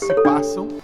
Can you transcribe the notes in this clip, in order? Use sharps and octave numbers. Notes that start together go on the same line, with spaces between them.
G4
C#5
A4
D4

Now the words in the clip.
se passam